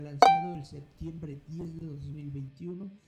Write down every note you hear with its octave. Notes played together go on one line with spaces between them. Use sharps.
F#5 G5